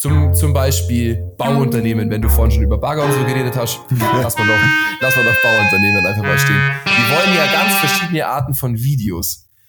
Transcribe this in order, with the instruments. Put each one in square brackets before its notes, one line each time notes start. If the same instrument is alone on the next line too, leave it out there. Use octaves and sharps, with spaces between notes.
[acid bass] F2
A#3
C#2
[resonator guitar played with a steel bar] A#2 C#3 F3 C4 D4 G#4
E4 F#4 D5 D#5
[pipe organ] D#4
C5
G#5
C#3
[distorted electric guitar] G3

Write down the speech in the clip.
Zum, zum Beispiel Bauunternehmen, wenn du vorhin schon über Bagger und so geredet hast. lass mal doch, lass mal doch Bauunternehmen einfach mal stehen. Die wollen ja ganz verschiedene Arten von Videos.